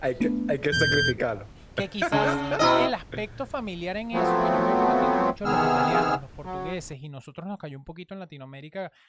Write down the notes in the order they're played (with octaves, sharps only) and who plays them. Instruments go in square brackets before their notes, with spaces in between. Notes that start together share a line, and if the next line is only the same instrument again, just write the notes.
[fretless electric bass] A3 B3 D4
[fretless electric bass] E2 B2 [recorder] G6
[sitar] C#3
B2 E4 D#5
[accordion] F3 F#3 A3 B3 C4
C3 D#3 B3 G#4 E6 F6
F#3